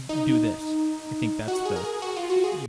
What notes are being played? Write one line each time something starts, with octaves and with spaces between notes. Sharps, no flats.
D#4
F#4
G#4
A#4
G#4
F#4
F4
F#4
G#4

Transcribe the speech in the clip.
do this, I think that's the you